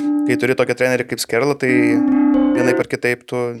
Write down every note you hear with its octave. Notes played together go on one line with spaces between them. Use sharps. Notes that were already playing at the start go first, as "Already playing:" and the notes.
Already playing: D4
D4
C4
C4
D4
C5
E4
F#4